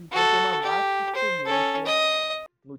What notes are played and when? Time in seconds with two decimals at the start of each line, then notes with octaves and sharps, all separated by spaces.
0.12 F#4 A4
0.62 G4
1.16 C5
1.45 C#4 A4
1.86 D#5